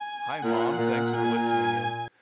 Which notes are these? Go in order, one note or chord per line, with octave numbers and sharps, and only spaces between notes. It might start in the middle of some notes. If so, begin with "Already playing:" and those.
Already playing: G#5
A#2 F#5
A#2
A#2 G#5
G#5